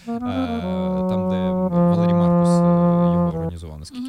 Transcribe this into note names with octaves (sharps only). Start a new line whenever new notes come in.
A#3
B3
C4
A#3
F#3
F3
F3
E3